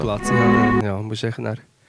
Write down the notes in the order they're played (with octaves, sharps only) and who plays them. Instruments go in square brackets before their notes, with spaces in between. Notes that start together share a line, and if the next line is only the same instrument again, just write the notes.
[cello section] G#3 B3 F#4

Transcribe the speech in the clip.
Platz. Ich habe, ja, musst echt nachher